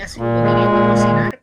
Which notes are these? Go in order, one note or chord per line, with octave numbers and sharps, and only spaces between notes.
A#2
G#3
A#2
G#3